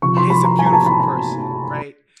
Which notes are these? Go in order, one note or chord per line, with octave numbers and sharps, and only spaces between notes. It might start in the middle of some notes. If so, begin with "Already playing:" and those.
C3 F3 C#6
C6
B5
A#5
G#5
A#5
A5
B5
A#5